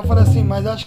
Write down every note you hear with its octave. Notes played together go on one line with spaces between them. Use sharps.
E2
F#2
G#2
C3